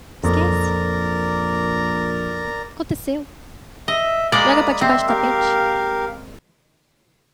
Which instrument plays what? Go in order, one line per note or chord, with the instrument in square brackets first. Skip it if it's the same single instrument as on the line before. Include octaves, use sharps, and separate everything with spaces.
[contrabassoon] A#1 [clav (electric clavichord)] F2 [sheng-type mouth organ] A#4 D5 A#5
[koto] D#5 [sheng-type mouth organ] E5
[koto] G#3 A#3 D5 [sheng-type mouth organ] A#5 B5 D#6
[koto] C4 [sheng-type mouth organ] E5 C6
[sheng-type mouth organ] G4 A#4 F5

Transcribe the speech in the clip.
esquece. Aconteceu. Joga para debaixo do tapete.